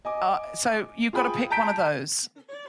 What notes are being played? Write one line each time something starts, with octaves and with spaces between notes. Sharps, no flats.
D#5 G#5 D6
F4 G#4 G5 B5
A5 A#5 G6 B6 D7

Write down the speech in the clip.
uh, so you've got to pick one of those